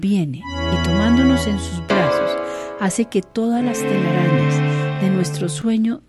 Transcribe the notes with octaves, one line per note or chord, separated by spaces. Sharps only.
E2 C#4 B5
B3 C#4 E4 G#4 C5 D5
D3 A3 C4 C5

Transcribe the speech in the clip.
viene y tomándonos en sus brazos, hace que todas las telarañas de nuestro sueño